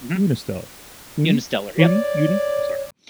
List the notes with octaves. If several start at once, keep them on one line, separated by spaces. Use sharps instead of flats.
C#5 D5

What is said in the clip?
Mhm. Unistellar. Uni? Unistellar. Yep. Uni? Uni? I'm sorry.